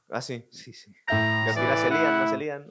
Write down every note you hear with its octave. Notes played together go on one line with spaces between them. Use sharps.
A2 E5 A#5 G6
E3 D5
E4 F#5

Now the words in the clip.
Ah, sí. Sí, sí. Y al sí, final se lían, no se lían.